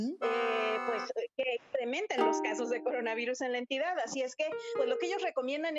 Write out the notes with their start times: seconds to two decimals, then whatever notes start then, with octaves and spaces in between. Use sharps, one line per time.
0.22 B3 G4 C5 F#5 E6
2.18 D#4 F4 G4
4.52 A#4
4.75 G#4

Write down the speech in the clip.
eh, pues, que incrementen los casos de coronavirus en la entidad. Así es que, pues, lo que ellos recomiendan